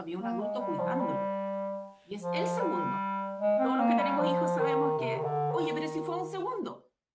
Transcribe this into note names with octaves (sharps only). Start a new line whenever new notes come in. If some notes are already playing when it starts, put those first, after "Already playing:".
A#3
G#3
G3
F3
G3
F3
G3
G#3
C4
A#3
G3
F3
D#3
C3
D#3
D3
D#3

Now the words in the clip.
había un adulto cuidándolo. Y es el segundo. Todos los que tenemos hijos sabemos que, oye, pero si fue un segundo,